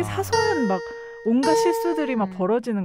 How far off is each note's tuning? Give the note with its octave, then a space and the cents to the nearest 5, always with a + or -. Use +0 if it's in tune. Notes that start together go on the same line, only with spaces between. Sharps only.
A#4 +0
A#4 -35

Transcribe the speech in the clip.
아. 사소한 막 온갖 실수들이 막 음. 벌어지는